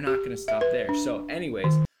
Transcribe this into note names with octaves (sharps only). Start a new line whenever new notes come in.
G4
E5
B4
D4
D#3